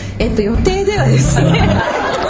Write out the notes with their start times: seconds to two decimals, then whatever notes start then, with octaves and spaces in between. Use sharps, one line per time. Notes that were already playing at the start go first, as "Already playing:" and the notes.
0.21 A3
0.54 G#3
0.97 C3
1.24 E3
1.59 G2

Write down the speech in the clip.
え、っと予定ではですね。